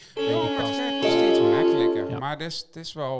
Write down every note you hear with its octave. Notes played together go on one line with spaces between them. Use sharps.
C#4 A4
F4 G4 A4 D#5 F5